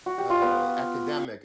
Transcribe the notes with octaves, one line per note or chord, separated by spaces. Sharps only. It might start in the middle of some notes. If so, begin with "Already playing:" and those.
F#4
G4
F4
B3